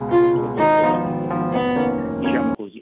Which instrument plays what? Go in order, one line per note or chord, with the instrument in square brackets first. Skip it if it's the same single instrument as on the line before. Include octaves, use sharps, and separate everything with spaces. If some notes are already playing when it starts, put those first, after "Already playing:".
Already playing: [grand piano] C#2 B2 G#3
[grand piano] C#2 [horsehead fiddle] F4
[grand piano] B2 G#3
[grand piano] G#1 [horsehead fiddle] D#4
[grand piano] G#2 F3 B3
G#1
G#2 F3 B3
[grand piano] F1 [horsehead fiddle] B3
[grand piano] D#2 D#3 A#3 C#4
F1
D#2 D#3 A#3 C#4